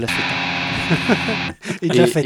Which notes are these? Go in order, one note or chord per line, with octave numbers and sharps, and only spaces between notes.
F2 C#3